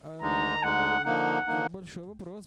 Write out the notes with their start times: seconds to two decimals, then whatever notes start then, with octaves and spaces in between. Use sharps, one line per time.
0.21 D2 D3 G#3 D#4 A#5
0.63 D2 D3 G#3 D#4 F#5
1.05 D3 F3 A#3 D#4 F#5
1.47 D3 F3 A#3 D#4